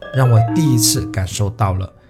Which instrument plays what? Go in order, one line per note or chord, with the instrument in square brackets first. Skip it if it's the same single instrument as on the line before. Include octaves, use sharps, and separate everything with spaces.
[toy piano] D5
D5
A#4
F5
D#4